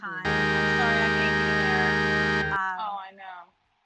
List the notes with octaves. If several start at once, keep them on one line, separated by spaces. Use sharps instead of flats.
D#2 G#3 G4 A#4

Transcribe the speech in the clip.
time. Mhm. I'm sorry I couldn't Thank be you. there. Um, oh, I know.